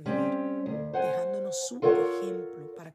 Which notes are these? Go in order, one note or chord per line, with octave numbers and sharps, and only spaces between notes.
G3 C4 C#4 G4
D2
C5 F#5 G#5
F4 A4 A#4 C#5 F#5